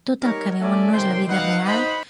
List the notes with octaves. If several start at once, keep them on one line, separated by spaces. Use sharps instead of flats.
G3 D#4 A#4 C#5
F#3 A3 C#4 D5 E5 G#5
C3 D#3 C5 G5 C6
F#3 D#4 B4 F5 F#5
D#4 C5 B5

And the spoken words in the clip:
Tot el que veuen no és la vida real,